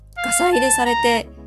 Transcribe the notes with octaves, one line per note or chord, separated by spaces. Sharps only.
F5
A5
A#5